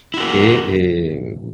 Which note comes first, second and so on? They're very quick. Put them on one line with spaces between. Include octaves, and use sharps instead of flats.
E4 F#4 A#4